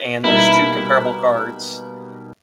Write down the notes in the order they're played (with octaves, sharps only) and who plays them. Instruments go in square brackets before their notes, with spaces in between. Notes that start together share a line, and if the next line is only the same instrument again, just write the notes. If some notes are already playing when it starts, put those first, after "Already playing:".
[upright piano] B2 G3 A#3 D#4 [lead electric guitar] E4